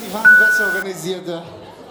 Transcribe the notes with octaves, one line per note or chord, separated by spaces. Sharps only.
F#6